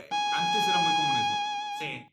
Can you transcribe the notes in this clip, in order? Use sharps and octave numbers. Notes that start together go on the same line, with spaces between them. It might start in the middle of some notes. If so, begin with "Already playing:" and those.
G#5